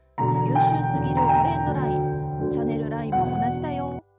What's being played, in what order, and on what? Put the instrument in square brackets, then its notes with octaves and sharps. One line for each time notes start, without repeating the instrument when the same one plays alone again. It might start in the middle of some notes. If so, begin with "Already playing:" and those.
[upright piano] E1 E2 D3 F#3 A#5
G5
E1 E2 D3 F#3
A#5
G5
D2 D3 F#3
D2 D3 F#3
E2 B2 F#3 F#5